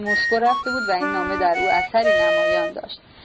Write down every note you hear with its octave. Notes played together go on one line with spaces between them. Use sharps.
A#6
C#6
F6
D4
F#5
D#5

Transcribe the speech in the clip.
مسکو رفته بود و این نامه در او اثری نمایان داشت.